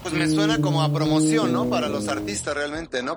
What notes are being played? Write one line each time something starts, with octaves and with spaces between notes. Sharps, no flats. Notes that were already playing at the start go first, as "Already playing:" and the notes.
D#3
D3
D#3
B2
G#2